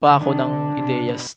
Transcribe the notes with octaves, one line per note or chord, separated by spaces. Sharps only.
D3
D#3 D4
D3
C3
B2